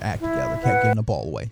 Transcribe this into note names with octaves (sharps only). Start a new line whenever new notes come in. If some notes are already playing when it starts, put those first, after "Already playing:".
E4
B4 F#5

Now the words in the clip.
act together, kept giving the ball away.